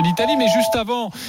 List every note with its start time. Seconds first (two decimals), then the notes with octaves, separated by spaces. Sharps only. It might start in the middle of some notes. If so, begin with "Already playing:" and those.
Already playing: A5
0.19 E5
0.51 A5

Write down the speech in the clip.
l'Italie. Mais juste avant,